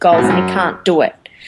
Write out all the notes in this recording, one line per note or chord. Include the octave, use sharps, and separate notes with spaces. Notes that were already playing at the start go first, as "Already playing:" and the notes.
A2
B2
G#2
F#2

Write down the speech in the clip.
goals and he can't do it.